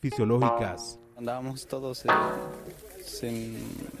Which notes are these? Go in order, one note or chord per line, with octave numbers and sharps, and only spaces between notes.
G#4
A#2
D#3 F#3 A3 B3